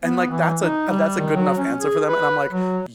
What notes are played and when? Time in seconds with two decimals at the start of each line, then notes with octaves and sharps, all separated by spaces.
0.04 B3
0.30 E3
0.61 D#4
0.88 G3
1.19 D#3
1.35 F#3
1.58 C#4
1.80 G#4
2.07 B4
2.52 F#3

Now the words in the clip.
And like that's a that's a good enough answer for them. And I'm like,